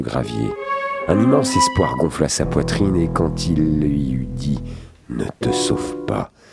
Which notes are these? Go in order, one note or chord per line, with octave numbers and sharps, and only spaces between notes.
G#4
C#5
C4
B5
E1 E3
D4 F4 F#4 B4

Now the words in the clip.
gravier. Un immense espoir gonfla sa poitrine et quand il lui eut dit Ne te sauve pas,